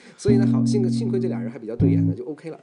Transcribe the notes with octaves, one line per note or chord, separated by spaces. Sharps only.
B2 A#3 C#4
G#2 E3 C#4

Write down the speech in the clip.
所以呢，好，幸幸亏这俩人还比较对眼呢，就 OK 了。